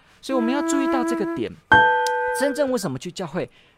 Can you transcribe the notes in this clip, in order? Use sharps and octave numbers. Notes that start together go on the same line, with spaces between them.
E4
B4 A5 G6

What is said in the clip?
所以，我们要注意到这个点。真正为什么去教会？